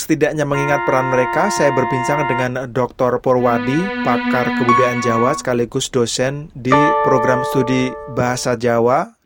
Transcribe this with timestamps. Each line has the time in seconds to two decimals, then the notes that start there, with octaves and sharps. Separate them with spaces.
0.54 F4 F5 A#5
3.41 B3
4.69 C#6
6.72 A4 D5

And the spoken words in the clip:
setidaknya mengingat peran mereka, saya berbincang dengan Dr. Purwadi, pakar kebudayaan Jawa sekaligus dosen di program studi Bahasa Jawa